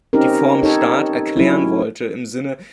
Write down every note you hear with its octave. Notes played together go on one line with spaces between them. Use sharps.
C4 C#4 D#4 G4 A#4
D#4 G4 A4 C#5
F#3 C#4 E4